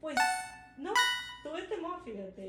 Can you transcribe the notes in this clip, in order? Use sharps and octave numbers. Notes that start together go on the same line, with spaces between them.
F#5 A5
B5 F#6 A#6